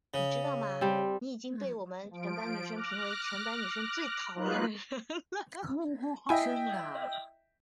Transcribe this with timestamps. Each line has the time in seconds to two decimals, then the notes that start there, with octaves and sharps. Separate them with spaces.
0.14 C#3
0.81 G3 C4
2.11 F3 D7
2.73 D6 F6 F#6 A#6
4.35 F#3 A#3 D#4 F4 B4 F#6
6.29 E4 D#5 E5 G5 G#5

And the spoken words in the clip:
：“你知道吗？你已经被我们全班女生评为全班女生最讨厌的人了。”真的？